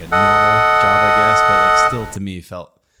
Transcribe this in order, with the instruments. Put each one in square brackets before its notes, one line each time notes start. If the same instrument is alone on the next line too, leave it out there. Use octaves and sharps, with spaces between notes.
[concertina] A4 D#5 F#5